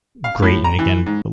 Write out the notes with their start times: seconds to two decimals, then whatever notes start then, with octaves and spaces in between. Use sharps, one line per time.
0.24 F5
0.42 A2
0.64 A#5
0.79 E3
1.06 G#2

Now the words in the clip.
great and again